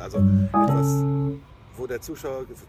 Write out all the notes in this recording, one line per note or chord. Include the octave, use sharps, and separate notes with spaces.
G2 F#3 G3 C#5
G#3 E4 D5 F#5 G#5 D#6
C#3 C#4 A4